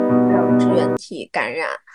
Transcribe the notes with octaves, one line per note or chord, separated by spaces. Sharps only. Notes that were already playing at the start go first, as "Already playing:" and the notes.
Already playing: G3 B3 D#4
B2
G3 B3 D#4
B2
G3 B3 D#4